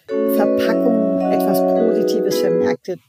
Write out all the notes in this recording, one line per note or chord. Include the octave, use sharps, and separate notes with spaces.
A3 C#4 F#4 A4 C#5
B4 D#5
F#3 C#4 E4 C#5 E5
F#3 C#4 F#4 D#5 F#5
C#5 E5
C#5 E5
G#3 D#4 F#4 G#4 B4
G#3 B3 E4 G#4 B4